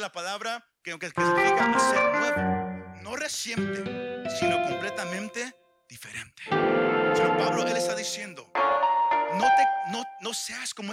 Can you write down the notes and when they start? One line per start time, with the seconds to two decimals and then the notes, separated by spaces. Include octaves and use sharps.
1.18 F3
1.38 G4
1.60 A#3
1.75 C4
1.96 D5
2.14 D4
2.36 F#2
3.57 G3
3.86 B3
4.25 E5
4.42 F4
4.71 C5
6.51 D#3 F3 B3 G4 A4 F5
8.55 D3 A#3 C#4 D4
8.83 A#5
9.11 D4 A#4
9.43 G5